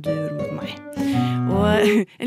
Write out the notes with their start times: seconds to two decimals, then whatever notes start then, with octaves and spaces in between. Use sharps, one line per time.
0.06 D5
0.39 C#5
0.61 D4
0.96 C#4
1.12 B2
1.51 F2
1.71 G#4